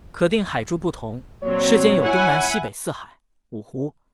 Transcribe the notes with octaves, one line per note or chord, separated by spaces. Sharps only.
A#2 F#3 C4 C#5
E4 F#5 G#5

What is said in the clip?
可定海珠不同，世间有东南西北四海、五湖，